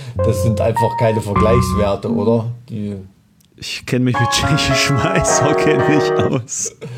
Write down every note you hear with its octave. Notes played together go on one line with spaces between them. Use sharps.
F#2 C5
A#5
C2 F2 F#3 C6 D6
A#3
C#5 G#5 C6 C#6
C#3
E5
D#3 F#3 D#4 C#5
D#3 D#4 D5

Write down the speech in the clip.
Das sind einfach keine Vergleichswerte, oder? Die ich kenne mich mit tschechischem Eishockey nicht aus.